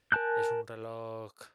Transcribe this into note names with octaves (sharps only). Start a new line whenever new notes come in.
A#4 G#5 A5 F#6 G6